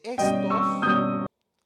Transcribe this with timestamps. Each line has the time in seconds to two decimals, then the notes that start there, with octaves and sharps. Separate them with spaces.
0.18 B2 G3 C#4 D#5 G5
0.50 C#6 E6
0.82 B2 G3 C#4 D#6 G6